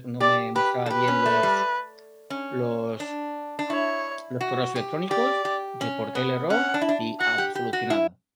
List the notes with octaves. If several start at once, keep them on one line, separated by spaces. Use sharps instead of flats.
G4 D5
G4 B4
A4
G4 B4
C#4
A3
G3
C#4
D4
D4
E4 C#5
F#4
G4
G4 D5
G4
C#4
B3
C#4 F#5
D4
E4
D4
F#4 F#5
G4
G4
F#4
E4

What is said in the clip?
me, mostraba bien los, los, los correos electrónicos, reporté el error y ala, solucionado.